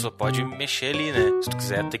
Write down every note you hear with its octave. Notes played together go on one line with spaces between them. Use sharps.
C3
E5
C#5
F#4
B2
D#3